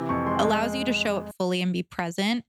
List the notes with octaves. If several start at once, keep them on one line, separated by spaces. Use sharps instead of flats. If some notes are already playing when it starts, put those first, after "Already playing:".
Already playing: C3 E3
F2 C#6
G#3 C6
G#3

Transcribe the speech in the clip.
allows you to show up fully and be present.